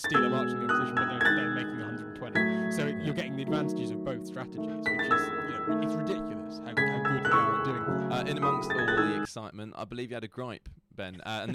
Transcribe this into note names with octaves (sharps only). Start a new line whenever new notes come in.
A6
B2 G#3 E6 G#6
D#6 F#6
E6 G#6
G#6
D#3 G#3 F#6 A6
A2 F#3 A3 G#6 B6
D#3 F#3 A3
D#3 A3
B6
A6
E6 G#6
D#3 A3
C#3 G#3 G#6 B6
E6 G#6
F#6
C#6 E6
C#3 F#3 A3
B5 D#6
A6
G#6
F#6 A6
D#3 G#3 E6 G#6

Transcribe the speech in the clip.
steal a march on the opposition, but they're then making 120. So it, Yeah. you're getting the advantages of both strategies, which is you know it's ridiculous how how good they are at doing that. Uh, in amongst all the excitement, I believe you had a gripe, Ben, uh, and